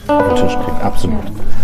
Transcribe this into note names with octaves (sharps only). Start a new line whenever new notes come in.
D4
B4
B3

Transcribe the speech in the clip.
auf den Tisch kriegt. Absolut.